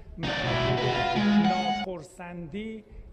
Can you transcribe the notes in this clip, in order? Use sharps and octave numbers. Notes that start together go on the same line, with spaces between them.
D#4 D5
B2 E4
F#4 B4
F4
G#3
F#5